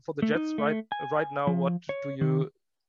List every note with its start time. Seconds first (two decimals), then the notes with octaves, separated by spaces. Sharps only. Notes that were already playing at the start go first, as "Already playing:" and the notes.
0.22 A3
0.35 D#4
0.58 A3
0.92 G#5
1.47 F3
1.89 C#5
2.21 D#3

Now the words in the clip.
for the jets right right now what do you